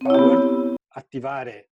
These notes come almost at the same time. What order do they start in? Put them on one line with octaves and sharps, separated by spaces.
C4 C#5 E4 G4 B3